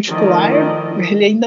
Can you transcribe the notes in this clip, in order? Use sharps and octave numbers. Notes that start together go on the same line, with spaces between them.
D#3 F3 A3 E4 D5 D#5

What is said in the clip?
titular, ele ainda